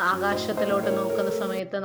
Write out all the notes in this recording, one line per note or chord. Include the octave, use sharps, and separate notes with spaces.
F#2
A2 C5 D#5
A2
C5 D#5
A2
A#4 C#5
A2
A3 A#4 C#5
A3